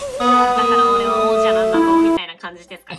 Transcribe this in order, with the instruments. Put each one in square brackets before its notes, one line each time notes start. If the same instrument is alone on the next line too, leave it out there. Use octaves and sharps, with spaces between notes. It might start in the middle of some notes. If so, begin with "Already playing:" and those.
[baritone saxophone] B3 [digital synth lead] D#6
[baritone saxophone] A#3
A3
[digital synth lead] E4